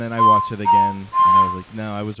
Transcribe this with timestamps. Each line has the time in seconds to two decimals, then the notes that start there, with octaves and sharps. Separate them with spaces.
0.19 C6
0.66 A#5
1.13 C6